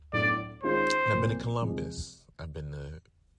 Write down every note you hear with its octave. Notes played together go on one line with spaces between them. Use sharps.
A2 F#3 B3 D4 D5
D#3 G#3 C#4 F4 G#4 C5
C2 A#2 F3
C3 F3 G#3